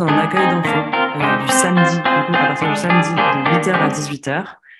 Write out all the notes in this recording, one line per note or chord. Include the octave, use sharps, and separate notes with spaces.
D#3 G#3 D4 G#4
C4 D#4 G#4
D#3 A#3 D4
C4 F4 A#4
D3 G#3 D#4 G4 C5
C4 G4 C5
C4 F4 C5
C4 F4 G#4 C5
C4 F4 G#4 C5
D3 G#3 D4
G3 D4 G#4
G3 A#3 D4 G#4 C5
D#3 A#3 D4 G4
D3 G#3 C4 G4